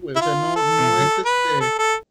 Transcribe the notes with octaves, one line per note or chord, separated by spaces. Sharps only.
E4
F4
A4
B4
A4
A4